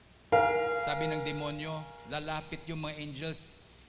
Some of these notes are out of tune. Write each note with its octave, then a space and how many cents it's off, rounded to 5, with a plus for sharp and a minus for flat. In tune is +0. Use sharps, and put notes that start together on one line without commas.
A#4 +25 F5 -20 G#5 -5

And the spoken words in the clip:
sabi ng demonyo, lalapit yung mga angels,